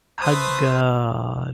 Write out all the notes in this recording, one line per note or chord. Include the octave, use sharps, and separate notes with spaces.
A3 B4 C5 D#6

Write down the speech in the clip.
حق آه،